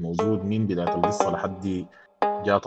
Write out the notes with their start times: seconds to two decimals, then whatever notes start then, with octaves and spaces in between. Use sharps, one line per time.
0.19 A3
0.87 G#3
1.03 G#3
1.20 G3
2.22 G#3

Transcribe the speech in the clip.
موجود من بداية القصة لحد جات